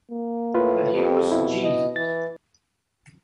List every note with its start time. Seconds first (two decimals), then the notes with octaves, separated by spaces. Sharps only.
0.11 A#3
0.55 A2 F4 B4
0.94 F2 G4
1.32 B2 E4
1.64 D#5
1.96 E3 A6